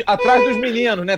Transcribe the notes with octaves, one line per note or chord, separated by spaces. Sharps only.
B4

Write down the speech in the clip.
atrás dos meninos, né?